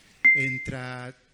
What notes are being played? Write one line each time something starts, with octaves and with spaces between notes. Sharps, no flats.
C7